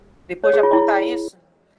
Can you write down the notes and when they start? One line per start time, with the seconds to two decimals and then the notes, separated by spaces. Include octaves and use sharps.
0.44 C#5
0.53 G#4
0.63 F4
0.73 E4